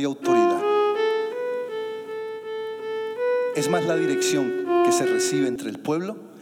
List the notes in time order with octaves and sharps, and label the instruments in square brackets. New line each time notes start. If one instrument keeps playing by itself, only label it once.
[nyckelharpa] F4
G#4
A4
B4
A4
A4
A4
A4
B4
A4
F#4
F4
F#4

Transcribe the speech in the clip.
y autoridad. Es más la dirección que se recibe entre el pueblo